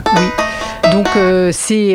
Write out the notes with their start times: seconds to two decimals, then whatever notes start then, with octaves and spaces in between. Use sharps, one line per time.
0.06 A4
0.16 D#4 B4
0.38 A3 D#5
0.61 A3
0.83 D#4 E5
1.05 A3 F#4